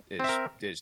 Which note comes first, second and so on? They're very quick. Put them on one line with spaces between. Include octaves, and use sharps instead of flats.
C4 E5 A#4